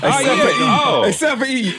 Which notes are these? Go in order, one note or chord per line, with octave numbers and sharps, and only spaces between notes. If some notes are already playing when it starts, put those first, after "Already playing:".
D6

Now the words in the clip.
go. Except Oh, yeah. for E. Oh. Except for E.